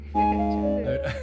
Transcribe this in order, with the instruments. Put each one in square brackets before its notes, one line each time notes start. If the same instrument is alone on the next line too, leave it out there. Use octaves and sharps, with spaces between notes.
[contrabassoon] G#2 [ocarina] G#5
[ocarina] F5
D5
C#5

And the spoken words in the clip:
chance. A ver,